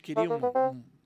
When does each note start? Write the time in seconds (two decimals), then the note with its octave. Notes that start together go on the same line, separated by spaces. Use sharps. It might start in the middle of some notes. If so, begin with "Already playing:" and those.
0.16 A3
0.30 A#3
0.43 B3
0.55 C4